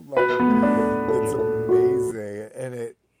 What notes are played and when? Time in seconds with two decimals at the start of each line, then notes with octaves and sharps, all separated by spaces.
0.17 F#4 B4
0.40 B3
0.47 A3
0.63 D4
0.77 A4
1.08 A4
1.39 A4
1.69 F#4